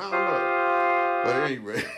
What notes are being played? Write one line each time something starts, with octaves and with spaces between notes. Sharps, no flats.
F4 G4 C5 F5 D#6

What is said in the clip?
I don't know. But anyway,